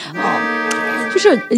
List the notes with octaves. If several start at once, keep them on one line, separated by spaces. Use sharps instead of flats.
A#3 D#4 G4 A4 C#5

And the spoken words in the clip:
哦，就是